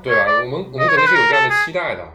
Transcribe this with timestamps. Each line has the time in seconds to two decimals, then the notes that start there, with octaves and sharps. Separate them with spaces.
0.09 C#5
0.27 D5
0.79 D#5
0.89 C#5
0.97 C5
1.06 B4
1.15 A#4
1.32 A4
1.50 G#4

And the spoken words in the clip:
对吧？我们我们肯定是有这样的期待的。